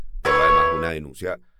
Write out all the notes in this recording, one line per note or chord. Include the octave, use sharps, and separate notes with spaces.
E4 B4 C#5 C#6